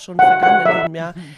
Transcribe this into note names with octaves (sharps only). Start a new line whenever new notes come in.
F#5
F#5
E5